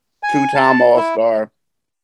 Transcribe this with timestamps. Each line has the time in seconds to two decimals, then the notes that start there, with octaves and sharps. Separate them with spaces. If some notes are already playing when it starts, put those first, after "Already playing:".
0.23 G#5
0.55 A5
0.96 E4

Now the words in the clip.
two-time All-Star.